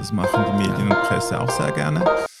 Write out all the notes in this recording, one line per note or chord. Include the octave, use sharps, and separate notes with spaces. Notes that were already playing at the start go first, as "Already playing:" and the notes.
Already playing: G4
C5
F4 A#4
F4 A#4
G4 C5
C5
A#4 D#5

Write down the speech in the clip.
das machen die Medien ja. und Presse auch sehr gerne.